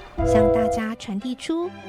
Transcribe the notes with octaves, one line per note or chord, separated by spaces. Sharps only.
E2 A2 B3 E4 F5